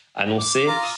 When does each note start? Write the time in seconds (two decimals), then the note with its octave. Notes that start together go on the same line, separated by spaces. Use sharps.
0.38 D6
0.68 F4 A#5
0.82 D#6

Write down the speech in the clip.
annoncé.